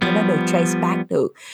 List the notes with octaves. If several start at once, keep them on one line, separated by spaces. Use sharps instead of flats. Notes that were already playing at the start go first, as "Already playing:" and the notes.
F3 G3 B3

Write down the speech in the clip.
cái đó đều trace back được.